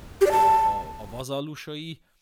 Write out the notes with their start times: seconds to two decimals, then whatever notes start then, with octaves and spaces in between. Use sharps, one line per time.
0.21 G4
0.26 D5
0.32 A5